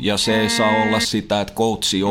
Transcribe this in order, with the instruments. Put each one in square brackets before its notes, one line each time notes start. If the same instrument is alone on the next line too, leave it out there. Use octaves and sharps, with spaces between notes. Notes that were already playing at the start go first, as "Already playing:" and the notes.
[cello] A#3